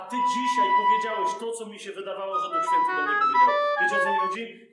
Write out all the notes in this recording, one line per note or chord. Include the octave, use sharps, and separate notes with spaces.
B5
D#6
E5
B5
F#4
G#4
E6
B5
D5
G#5
C#5
A5
C#6